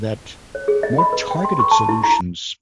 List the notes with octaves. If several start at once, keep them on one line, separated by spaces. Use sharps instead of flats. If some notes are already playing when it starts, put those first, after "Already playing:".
C#5
G#4
D#5
B5
B4
G5
C6
C#6
A5
E4
A#5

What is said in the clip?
that more targeted solutions